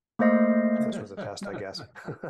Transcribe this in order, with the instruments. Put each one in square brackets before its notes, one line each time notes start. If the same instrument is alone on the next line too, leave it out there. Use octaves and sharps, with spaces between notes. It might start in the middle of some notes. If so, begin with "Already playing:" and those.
[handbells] A3 A#3 C5 D#5 F5